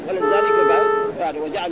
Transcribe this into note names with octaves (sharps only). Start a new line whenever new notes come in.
G#4 A4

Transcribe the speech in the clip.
ولذلك قال يعني وجعل